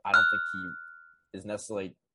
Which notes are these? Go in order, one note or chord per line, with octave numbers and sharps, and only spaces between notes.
F6 F#6